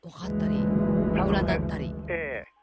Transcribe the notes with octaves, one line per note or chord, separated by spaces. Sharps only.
F#1 D2 E3 F3 G#3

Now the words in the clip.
分かったり占ったり。ええ